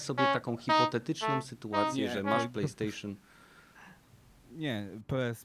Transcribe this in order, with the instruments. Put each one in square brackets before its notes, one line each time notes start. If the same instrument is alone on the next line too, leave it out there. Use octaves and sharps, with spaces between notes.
[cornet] C#4
D#4
A3
D#4
C#4